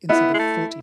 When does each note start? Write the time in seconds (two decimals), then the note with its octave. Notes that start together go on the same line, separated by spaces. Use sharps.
0.09 B3 E4
0.34 G#3
0.39 A3